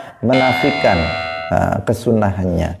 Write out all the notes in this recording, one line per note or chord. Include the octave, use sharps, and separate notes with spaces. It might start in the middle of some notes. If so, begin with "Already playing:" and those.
E5 F#5